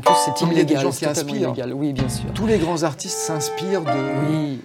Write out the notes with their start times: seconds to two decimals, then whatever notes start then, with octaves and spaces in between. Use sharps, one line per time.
0.06 B3 D4 D5
1.98 F#1 C2 A#2 G#3
3.08 A4 G5
3.86 D#4 D5 F5